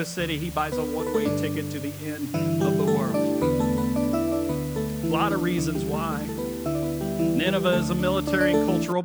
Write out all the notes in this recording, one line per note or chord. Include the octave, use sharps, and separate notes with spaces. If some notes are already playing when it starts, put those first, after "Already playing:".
Already playing: D5
D2 D3
B3 B4
A4
B4
A3 A4
G2 D3 D4
G2 D3 E3 E4
G3 G4
A3 A4
D4 D5
E2 D3 B3 B4
A3 A4
B3 B4
D4 D5
E4 E5
D4 D5
D2 D3 B3 B4
A3 A4
E3 E4
D4
D2 D3 E3 E4
G3 G4
A3 A4
A3 A4
A4
B3 B4
D2 D3 E4 E5
D5
B3 B4
G3 G4
E3 E4
G3 G4
D2 D3 A3 A4
D4
D4
D4 D5
A3 A4
E3 E4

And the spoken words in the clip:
a city, he buys a one way ticket to the end of the world. A lot of reasons why. Nineveh is a military and cultural